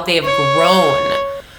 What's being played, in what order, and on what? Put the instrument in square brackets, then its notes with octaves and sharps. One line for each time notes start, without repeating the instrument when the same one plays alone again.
[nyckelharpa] C#5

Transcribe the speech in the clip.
they have grown